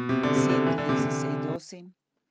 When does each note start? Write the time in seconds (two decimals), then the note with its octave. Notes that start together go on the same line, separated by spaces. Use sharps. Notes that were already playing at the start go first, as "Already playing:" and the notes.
Already playing: B2
0.09 C3
0.23 D3
0.36 C3
0.50 D3
0.66 E3
0.78 D3
0.89 C3
0.99 C3